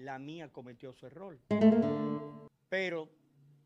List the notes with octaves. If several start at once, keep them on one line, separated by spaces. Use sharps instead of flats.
G#3
A3
A#3
D3